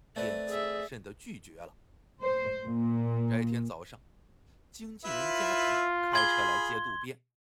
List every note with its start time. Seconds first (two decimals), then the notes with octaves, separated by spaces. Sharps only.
0.16 A3 C4 B4 D5
0.48 G#4 E5
2.22 C5
2.66 A#2
5.05 E4 F4 B4 E5
6.13 G#4 B5 C6 G#6 G7